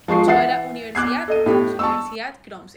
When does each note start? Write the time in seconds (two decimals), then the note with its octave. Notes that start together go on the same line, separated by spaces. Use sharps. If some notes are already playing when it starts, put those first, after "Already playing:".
0.08 F3 G#3 C#6 C7
0.27 E3 E5 F#5 A6 C7
0.95 D6 F#6 G#6 C7
1.28 A4 D#5 D#7
1.46 A2 G4 G5
1.79 A5 C#6 E6